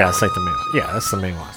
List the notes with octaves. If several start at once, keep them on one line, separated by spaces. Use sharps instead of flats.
D#6
E6
E6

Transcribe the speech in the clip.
Yeah, it's one. like the main one. Yeah, that's the main one.